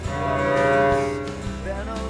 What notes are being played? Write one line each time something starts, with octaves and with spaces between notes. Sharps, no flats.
G2 C#3